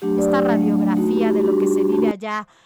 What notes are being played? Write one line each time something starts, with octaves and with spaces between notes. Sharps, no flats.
F#3 A3 D4 G4
D5
F#3 A3 D4
A3 D#4 F#4
G4
G4
G3 D4 F#4 G4
A3 D4 F#4